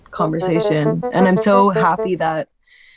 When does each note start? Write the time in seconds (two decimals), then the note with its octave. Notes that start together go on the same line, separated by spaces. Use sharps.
0.19 G#3
0.41 F#3
0.55 A3
0.64 G#3
0.85 A3
1.03 B3
1.19 B3
1.36 A3
1.53 B3
1.75 A3
1.98 A3